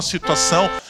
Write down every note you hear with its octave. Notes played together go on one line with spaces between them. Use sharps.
C4 A4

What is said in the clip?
situação.